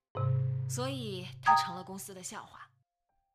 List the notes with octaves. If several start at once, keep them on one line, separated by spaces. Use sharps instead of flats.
G#2 C3
G5 A#5 D#6 G#6